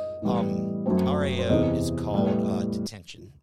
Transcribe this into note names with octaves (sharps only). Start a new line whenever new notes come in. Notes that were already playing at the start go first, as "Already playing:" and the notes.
Already playing: D#5
A2 E3 G3 B3
F#2 F#3 A3 C4
C5
E2 C3 E3 D#5
A2 G3 B3